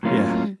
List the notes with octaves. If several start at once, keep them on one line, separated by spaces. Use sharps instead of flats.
A2 F#3 A#3 C#4 F4